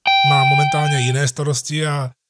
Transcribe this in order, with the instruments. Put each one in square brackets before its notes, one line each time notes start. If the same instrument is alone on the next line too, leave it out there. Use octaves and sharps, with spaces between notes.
[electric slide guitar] G5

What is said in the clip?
má momentálně jiné starosti a